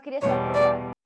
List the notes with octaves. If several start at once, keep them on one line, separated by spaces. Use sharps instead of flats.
E2 B2 G3 C#5
D5